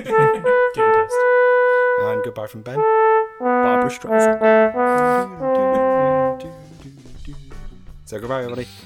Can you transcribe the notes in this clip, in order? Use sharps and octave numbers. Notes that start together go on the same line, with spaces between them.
A4
B4
A4
B4
A4
B3
A3
A3
B3
C4